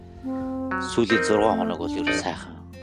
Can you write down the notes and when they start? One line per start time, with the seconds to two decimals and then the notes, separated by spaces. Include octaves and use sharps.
0.24 C4
0.71 F#3
1.10 C4 D#4 A#4
1.49 A3
1.80 D4
2.07 A1 D#4 D5